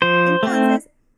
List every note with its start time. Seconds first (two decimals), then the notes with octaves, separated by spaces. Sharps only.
0.02 F3 C5
0.43 A3 C4